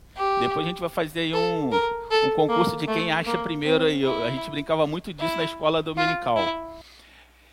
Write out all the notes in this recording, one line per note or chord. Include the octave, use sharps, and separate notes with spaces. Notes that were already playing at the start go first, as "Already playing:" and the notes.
G4
A4
A#4
A4
A#3
A3
A#3
C4
E4
E4
F4
E4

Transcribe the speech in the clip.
Depois a gente vai fazer um, um concurso de quem acha primeiro aí. A gente brincava muito disso na escola dominical.